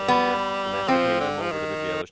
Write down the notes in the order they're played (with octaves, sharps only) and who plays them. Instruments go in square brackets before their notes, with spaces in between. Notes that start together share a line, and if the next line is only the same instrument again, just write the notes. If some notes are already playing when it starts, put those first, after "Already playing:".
Already playing: [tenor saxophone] G3
[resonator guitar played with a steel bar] B3
[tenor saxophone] F3 [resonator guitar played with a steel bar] C4
[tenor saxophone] D3
F3
D#3